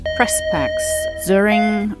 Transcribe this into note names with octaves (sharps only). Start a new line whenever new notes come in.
D#5
F5